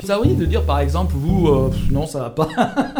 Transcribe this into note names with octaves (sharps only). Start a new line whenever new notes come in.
F#2 C3 B3 D4
D#2
A1 G2 E3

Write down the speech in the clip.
Ça arrive de dire, par exemple, vous, euh, pff, non, ça va pas.